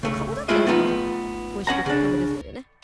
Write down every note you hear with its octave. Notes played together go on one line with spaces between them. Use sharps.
C#3 A3
G#3 A3 E4 F4 D#5
A3 B3 D#4 F4
C#4 F#5 A#5
C#3 D4